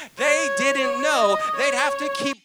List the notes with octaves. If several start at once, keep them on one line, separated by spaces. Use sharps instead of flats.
C#5
D#5
C#5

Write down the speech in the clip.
they didn't know they'd have to keep